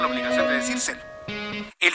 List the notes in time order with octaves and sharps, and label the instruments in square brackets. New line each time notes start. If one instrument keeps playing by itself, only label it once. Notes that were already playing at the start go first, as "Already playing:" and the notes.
Already playing: [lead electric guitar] B3 [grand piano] D#5
[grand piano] D#5
D#5
C#5
[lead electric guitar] G#3
G#3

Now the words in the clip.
la obligación de decírselo. El